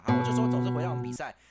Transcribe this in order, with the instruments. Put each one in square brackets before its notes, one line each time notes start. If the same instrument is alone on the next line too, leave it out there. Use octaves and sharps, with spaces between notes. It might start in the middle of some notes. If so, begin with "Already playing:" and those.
[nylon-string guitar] B2